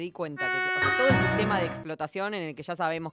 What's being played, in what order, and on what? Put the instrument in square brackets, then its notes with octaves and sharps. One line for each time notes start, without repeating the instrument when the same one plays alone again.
[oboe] F#4
[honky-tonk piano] D#6 G6 A#6
C2 F#2 B2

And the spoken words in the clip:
di cuenta que, o sea, todo el sistema de explotación en el que ya sabemos